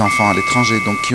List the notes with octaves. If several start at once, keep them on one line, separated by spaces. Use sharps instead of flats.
D6 C7 C#7